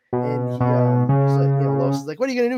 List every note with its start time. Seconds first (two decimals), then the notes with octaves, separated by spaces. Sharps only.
0.13 B2
0.60 B2
1.09 C#3